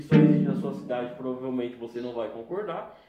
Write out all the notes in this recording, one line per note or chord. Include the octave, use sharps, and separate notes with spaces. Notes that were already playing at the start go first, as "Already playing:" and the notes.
D#3 F#3 G3 A3 A#3 D4